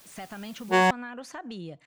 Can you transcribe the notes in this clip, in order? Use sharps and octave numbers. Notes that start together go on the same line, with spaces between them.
F#3